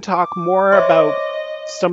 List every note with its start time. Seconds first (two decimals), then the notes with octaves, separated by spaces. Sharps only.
0.14 D6
0.72 C5 C#5 D#5 E5 C6